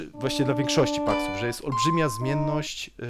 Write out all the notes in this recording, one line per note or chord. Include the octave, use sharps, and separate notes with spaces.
D4
B4 D5 F#5
C6
D#4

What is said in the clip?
właściwie dla większości paksów, że jest olbrzymia zmienność